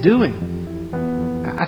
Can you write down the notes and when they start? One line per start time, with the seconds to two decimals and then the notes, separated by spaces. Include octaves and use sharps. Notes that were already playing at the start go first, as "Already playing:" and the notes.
Already playing: E3 G4
0.18 F2
0.42 F2
0.67 E4
0.93 E3 B3
1.19 F2